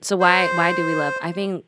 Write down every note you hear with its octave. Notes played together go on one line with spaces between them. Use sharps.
C5